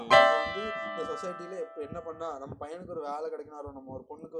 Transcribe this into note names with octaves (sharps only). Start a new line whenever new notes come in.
D5 E5 G5 C6